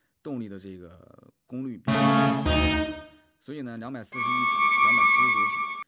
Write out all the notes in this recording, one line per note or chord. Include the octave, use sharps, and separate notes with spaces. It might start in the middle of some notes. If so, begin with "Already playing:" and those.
C#3 A3
D2 D#4
C#6 D6